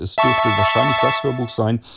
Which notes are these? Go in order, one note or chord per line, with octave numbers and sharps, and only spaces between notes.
E5 A5 C#6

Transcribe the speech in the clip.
Es dürfte wahrscheinlich das Hörbuch sein,